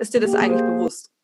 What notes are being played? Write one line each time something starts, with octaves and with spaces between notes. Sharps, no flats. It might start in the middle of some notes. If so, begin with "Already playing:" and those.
A#3
G4
G#4
A#3
C5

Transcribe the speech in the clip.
Ist dir das eigentlich bewusst?